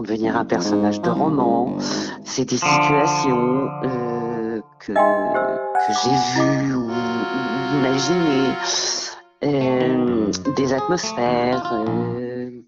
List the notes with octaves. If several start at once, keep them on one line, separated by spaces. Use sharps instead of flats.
F#1
F2
G#2
F3
C2
C#2
G1
G#1
D3 F3
D#5 E5 G5 G#5 C6
G4 C5 E6
F#5 G#5
B5 D6
E4 D#5 D6
F#3 F4
A3
D#3
F#2
C5
G#4
A3
D#2
F4
F4
A#1